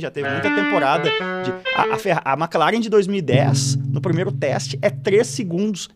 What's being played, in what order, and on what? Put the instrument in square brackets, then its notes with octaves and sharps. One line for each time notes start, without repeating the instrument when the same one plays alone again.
[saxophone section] C#3
D4
D3
A4
F#3
C5
A3
[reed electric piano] A#2 C#3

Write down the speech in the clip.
Já teve É. muita temporada de. A, a, Ferra- a McLaren de 2010, no primeiro teste, é 3 segundos.